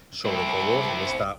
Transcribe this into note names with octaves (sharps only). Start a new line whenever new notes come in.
C4 E4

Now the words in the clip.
sobre todo en esta